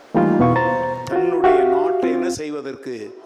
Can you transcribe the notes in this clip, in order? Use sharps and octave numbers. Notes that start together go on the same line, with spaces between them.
E3 G3 A3 A#3 D#4 F4
E2 B2 B3 E4 F5 C#6
C5 A#5 A6
F4 F#4
F#4 G4 E5 F5
C4 F4